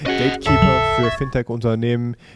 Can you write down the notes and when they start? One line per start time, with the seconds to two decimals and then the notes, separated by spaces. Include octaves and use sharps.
0.06 C#4 F#4 G#4 D#5 F#5
0.46 D#2 G#2 C#3 A4 E5
1.03 C#6 G#6 A6